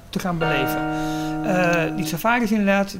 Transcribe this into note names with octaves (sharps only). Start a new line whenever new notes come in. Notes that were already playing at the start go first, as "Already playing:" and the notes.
D#3 D#4 D5 F#5 F6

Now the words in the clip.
te gaan beleven. Eh, die safaris inderdaad,